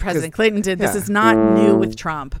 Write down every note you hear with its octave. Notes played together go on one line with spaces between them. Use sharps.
A2